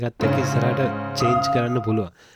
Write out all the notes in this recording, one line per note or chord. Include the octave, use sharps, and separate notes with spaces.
G#2 C#3 C#4
F5 D#6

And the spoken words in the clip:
එකත් එක ඉස්සරට චේන්ච් කරන්න පුළුවන්